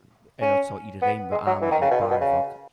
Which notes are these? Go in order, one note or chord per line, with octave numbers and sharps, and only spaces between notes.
C#4
B3
G#3
F#3
E3
D#3
C#3
B2
A#2
B2
C#3